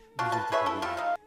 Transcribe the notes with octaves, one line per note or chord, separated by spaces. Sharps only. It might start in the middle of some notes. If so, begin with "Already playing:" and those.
D4 F4 F#4 A5
B4 A5
G#4 B4 C#5 E5
E4 A4
G3 F4 A4
D#4 F5